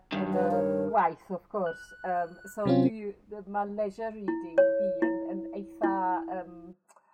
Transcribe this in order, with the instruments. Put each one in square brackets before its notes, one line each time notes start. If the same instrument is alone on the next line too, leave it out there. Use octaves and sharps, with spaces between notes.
[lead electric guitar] G2 D#3
[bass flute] B4 [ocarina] C#5
[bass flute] A#4 [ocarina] C#5
[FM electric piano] F#6
C3 F#3 C4 C#4 F4
[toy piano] E4
C#5
E4
E4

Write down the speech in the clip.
yn y gwaith, of course. Um, so, mae leisure reading fi yn, yn eitha... Um,